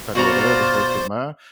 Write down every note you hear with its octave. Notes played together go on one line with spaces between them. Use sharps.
B2 F4 F#4 C5 D5 A#5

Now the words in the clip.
kariery, rozwoju firmy,